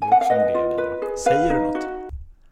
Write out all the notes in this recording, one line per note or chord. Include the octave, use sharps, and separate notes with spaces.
G#5
F#5
F5
B4 D#5
F4
B4
G#4
B4 F5
D#4
F#4